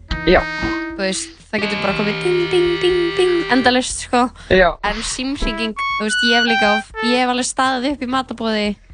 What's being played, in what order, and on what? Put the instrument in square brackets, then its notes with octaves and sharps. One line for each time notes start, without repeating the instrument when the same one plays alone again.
[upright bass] E3 [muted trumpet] D#4
[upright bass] E4
[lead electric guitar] G4 D#5
[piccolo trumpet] E4
C#6
F#6
G5
A4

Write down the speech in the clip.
Já. Þú veist, það getur bara komið ding, ding, ding, ding, endalust sko. Já. En símringing, þú veist, ég hef líka, of- ég hef alveg staðið upp í matabóði